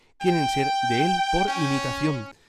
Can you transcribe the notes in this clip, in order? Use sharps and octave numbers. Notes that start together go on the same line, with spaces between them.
G5
C#4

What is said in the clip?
quieren ser de Él por imitación,